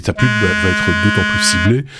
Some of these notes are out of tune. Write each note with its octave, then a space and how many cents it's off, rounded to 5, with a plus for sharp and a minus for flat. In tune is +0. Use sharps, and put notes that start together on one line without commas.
G#3 +15